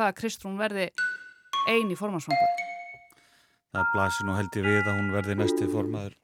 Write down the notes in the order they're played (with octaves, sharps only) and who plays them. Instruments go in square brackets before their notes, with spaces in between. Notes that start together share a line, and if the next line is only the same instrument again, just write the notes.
[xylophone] F#6
C#6
F5
C#7
[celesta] A#5 F6
G#5 F6 B6 D#7 F7
D4 F4 F#4 A4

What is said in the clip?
það að Kristrún verði eini formansframbóði það blasir nú held ég við að hún verði næsti formaður